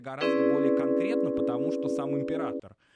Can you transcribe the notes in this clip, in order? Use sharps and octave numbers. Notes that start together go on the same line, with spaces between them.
C4 C#4 E4 G#4 B4 D5